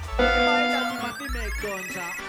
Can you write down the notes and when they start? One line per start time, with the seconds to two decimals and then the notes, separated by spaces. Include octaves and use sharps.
0.19 B3 F5